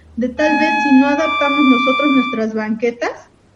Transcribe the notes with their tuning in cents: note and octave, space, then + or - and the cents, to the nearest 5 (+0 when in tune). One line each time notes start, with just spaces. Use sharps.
G#5 +30
D6 +0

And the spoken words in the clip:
de tal vez si no adaptamos nosotros nuestras banquetas,